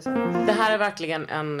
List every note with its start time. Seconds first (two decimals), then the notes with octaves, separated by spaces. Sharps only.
0.06 C4
0.16 A#3
0.25 F3
0.35 F4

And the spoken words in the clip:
sa det. Det här är verkligen en...